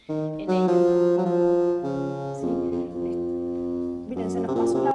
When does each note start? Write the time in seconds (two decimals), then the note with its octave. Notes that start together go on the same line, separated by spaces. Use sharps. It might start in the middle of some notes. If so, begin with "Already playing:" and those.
0.09 D#3
0.48 F#3
0.68 F3
1.18 F#3
1.26 F3
1.83 C#3
2.42 F2
2.71 F2
2.94 F2
4.16 F#2
4.36 F#2
4.48 C3
4.55 A#2
4.74 C3